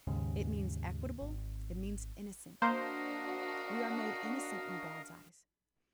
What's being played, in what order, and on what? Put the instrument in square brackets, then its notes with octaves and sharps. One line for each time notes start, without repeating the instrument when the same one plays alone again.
[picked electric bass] D#2 G#2 C#3
G#1
[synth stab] A#3 C5 [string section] D4 F#4 [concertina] A#4 D#5 F5